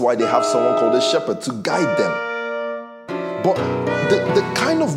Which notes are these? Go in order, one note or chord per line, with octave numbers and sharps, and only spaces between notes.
D#4 G#4 E5
A#3 A#4 D5
F3 C#4 D4 E4 F#4
F#2 B2 G#4
D#4 A#4 B4 D5
E3 A3 F#4 B4